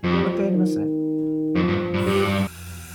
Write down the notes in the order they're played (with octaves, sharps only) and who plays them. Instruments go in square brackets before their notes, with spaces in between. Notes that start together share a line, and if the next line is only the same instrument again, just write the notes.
[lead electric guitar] F2 [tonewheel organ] F3
[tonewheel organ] G3
F3
D#3
[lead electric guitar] F2 [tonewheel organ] F3
[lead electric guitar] G2
G2
[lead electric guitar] G2 [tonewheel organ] G3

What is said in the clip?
もう一回やりますね。